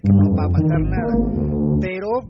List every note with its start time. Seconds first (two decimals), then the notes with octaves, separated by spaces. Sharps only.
0.04 G2
0.31 F2
0.57 D#3
0.77 G#1
0.97 A#3
1.14 G#1
1.35 D2